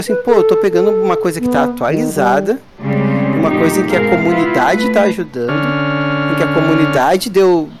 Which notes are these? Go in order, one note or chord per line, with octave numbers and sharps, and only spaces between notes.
B4
A4
A4
B3
D#3
G3
C#3 G3 G#3 C4
F2 A#2 A3 D#4 G4
G#2 B2 C4 G#4 A#4 F5
B3 E4 F4
A3 B4
D3 C#4 F6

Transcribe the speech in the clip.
assim, pô, eu tô pegando uma coisa que está atualizada, uma coisa em que a comunidade está ajudando, em que a comunidade deu,